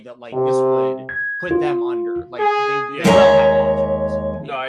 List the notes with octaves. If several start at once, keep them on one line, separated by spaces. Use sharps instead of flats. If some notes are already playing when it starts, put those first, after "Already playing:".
C3
G#6
F4
G#4
D#2 G#3 C#5 E5 F5 A#5